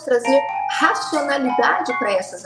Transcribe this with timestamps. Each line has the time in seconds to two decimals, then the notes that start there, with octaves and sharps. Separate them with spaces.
0.25 F5 A5 A#5 A#6 D7
0.49 G5 G#5
0.78 G5 C6 D6 D#6 G6
1.15 F5 F6 C#7
1.45 F#5 G#5 B5
1.89 C#6 F#6 C7 C#7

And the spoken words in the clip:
trazer racionalidade para essas